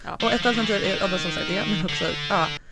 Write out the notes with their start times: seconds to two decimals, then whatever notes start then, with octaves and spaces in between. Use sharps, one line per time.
0.21 F3
0.43 F3
0.53 D#3
0.63 E3
0.84 D#3
1.89 D3